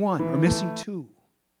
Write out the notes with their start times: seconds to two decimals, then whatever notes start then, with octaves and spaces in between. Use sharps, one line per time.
0.19 E3
0.46 A3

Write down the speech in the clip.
one or missing two,